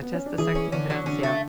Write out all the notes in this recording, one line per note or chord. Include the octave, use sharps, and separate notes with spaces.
B3
C#4
D4
E3 E4 G#4
C#4
D3 C#4 D4
F#3
D3 C#4 D4
A3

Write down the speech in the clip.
často sa k ním vraciam.